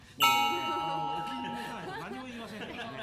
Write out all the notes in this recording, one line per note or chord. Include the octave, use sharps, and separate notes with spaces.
G#5 A#5 E6 F7 F#7